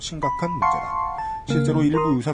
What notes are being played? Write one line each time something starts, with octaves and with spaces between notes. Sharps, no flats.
B5
F5 F#5 A5 C6 C#6
A5
C#3 A#3
A#4 A#5 C6 D#6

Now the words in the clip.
심각한 문제다. 실제로 일부 유사